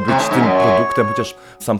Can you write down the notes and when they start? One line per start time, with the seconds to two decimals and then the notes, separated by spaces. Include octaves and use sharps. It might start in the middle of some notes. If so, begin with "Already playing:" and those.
Already playing: C5
0.08 C3
0.19 A2
0.29 G#2 E5
0.41 F#2 D#5
0.55 C#5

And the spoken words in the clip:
być tym produktem, chociaż sam